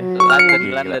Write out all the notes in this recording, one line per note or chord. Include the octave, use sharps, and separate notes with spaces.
C#6
F6
C#7
C7